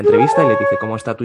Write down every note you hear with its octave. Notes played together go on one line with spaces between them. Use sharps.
G#4
A#4
G#5
A5
C#5